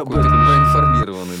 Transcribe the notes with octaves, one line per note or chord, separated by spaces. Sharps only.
D2 D#5